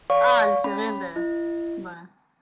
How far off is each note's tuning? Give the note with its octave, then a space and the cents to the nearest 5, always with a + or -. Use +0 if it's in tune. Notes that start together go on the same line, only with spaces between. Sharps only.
D5 -45 F5 +25 C#6 +0
C#4 +0 B5 +0
E4 +40 D#5 -10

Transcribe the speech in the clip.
Ah, el siguiente. Vale.